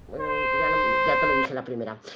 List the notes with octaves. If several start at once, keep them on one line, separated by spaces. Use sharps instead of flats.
C5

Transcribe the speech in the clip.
Eh, ya, te lo dije la primera.